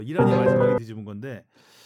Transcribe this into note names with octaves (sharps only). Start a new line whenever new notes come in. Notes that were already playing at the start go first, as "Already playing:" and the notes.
B2 G3 A#4
C5
C5
B4